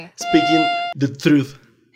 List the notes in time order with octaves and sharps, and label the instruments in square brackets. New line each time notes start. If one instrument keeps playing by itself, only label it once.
[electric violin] F5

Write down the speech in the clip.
speaking the truth.